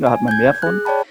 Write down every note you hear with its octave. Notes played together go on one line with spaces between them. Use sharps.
G#5
G6 G#6
G#4 F#6
C#5 D5 G5 A5 B5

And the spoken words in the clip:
Da hat man mehr von.